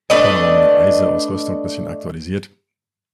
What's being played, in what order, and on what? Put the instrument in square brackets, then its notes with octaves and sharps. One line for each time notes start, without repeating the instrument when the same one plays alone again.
[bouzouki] A3 D4 B4 D#5